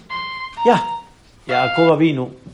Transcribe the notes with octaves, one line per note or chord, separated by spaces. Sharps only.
C6
A#5
F5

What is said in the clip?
Ya, Jacoba vino,